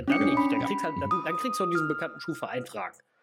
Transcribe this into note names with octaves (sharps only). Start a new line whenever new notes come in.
C#4 D4 C#7
B5
D#6
F6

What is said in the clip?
Ja, dann genau. nicht. Dann, ja. kriegst halt, dann, mhm. dann kriegst du auch diesen bekannten Schufa-Eintrag.